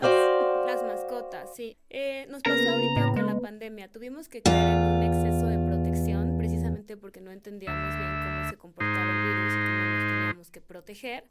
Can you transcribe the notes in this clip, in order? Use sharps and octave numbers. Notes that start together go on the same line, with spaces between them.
F#4 C5 D5 F5 G5
C#3 A#3 B3 A#4 B4 A#5
A2
G#3
E2 F4
D2 E5
G#2 D#4 C5